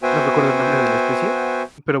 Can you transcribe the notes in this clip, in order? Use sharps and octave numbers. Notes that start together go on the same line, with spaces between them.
B3 F#4 C5 E5 G5 G#5